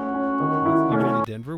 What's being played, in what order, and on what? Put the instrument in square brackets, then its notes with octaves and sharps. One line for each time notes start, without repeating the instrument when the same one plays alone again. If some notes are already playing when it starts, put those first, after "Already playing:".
Already playing: [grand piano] A3 C#4 [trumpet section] F#4
[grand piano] C#4
D#3
E4
[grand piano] A3 [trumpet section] C#4